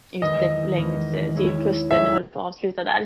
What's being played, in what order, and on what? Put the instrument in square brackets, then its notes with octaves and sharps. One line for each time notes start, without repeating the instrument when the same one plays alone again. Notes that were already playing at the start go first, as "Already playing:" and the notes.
[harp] E2 D#3 G#3 [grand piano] D#5
[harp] E2 D#3 G#3
G#3 C#4 E4 G#4
[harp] G#3 C#4 E4 G#4 [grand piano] E5